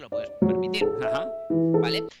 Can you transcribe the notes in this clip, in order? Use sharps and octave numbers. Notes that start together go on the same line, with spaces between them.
D5
F#3
A4
E5
E3
A4